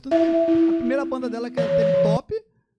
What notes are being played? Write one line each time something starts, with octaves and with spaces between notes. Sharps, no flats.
E4 E5
E4
E4
B3
E3 C#5
C#5
E3